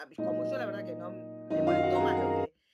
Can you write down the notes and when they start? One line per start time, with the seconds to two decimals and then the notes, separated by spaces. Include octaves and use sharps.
0.18 A#2 F#3 D#4 D#5
1.50 F#2 D#3 F#3 D#4 D#5
1.67 F4 F5
1.83 F#4 F#5
1.95 A#5
2.00 G#4 G#5
2.17 A#4 A#5